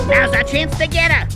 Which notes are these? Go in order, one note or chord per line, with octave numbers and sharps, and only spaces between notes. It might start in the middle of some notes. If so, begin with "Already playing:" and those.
Already playing: F2 C#3 B4 C5
C#5